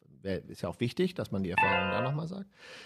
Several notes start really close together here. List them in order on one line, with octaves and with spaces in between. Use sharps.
A5 B4 C5 F5 D#5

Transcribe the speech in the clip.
ist ja auch wichtig, dass man die Erfahrung da nochmal sagt.